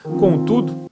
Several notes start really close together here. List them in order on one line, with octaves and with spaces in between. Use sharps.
D#3 F3 C4